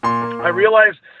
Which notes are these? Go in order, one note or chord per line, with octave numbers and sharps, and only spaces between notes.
A#2 C6
A#3
A#2